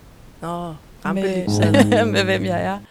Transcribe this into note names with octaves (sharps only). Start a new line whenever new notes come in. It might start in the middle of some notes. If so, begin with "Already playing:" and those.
G#2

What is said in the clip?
Nå, rampelyset, eller? med, med, hvem jeg er.